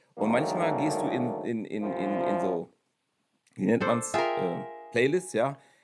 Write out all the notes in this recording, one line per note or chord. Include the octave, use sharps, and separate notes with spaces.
G#2 D#3 F#3 A3 A#3 D4
C2 F#2 F3
D4 A4 C5
F4 G#4 A#4 E5 G5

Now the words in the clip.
Und manchmal gehst du in, in, in, in, in so, wie nennt man's, äh, Playlists, ja,